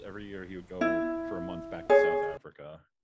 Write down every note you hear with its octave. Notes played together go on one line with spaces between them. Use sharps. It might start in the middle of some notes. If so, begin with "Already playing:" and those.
E4
G#4 C#5